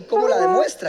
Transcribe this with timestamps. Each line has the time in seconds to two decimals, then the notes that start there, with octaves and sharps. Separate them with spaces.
0.16 G#4
0.22 A4
0.28 C5
0.33 A#3
0.39 F#4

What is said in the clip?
cómo la demuestra